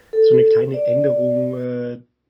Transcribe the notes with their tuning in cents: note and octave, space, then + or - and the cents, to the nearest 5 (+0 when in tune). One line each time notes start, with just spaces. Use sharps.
A4 +5
D5 +0